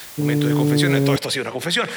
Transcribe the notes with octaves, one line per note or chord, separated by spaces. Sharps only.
D3
C#3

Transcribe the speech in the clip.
Momento de confesión. Todo esto ha sido una confesión.